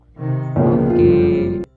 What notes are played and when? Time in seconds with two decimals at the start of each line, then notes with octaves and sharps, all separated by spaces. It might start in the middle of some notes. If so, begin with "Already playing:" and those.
0.17 C3 D#3
0.56 C#2 B2 D3 F3 A#3
0.90 F#1 F2 G3 F4